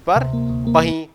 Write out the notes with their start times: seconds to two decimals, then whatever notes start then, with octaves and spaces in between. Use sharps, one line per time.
0.15 D2 C3
0.33 A#3
0.50 D2
0.67 A#3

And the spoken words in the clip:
पर वहीं